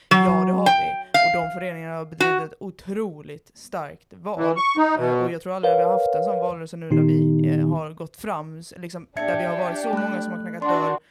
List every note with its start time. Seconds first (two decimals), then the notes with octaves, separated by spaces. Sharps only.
0.11 F#3
0.66 G5
1.14 F5
2.20 F#4
4.36 E3
4.57 C#6
4.77 D#4
4.97 B2
5.63 A#4 B4 C#5 F5
6.91 A#2 D#3 B3 D#4 G4
9.17 D4 G4 E5 G#6 C#7
9.93 A3 F#6
10.62 D4 F#4 C6